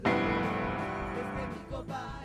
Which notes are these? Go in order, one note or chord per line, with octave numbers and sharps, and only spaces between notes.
F1 A#1 G2 B3 E4 C7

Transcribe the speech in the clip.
de Dios. Es que mi copa